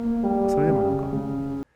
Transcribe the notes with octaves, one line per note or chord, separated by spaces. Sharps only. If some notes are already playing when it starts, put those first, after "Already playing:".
Already playing: A#3
G3
C#3
C#3